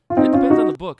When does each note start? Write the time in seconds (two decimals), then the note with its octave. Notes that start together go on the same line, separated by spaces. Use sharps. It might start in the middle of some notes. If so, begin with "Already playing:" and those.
0.10 F4
0.17 C4 D#4
0.33 C#4 F4
0.50 D#4 F#4